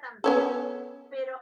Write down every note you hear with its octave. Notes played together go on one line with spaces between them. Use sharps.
B3 C#4 A4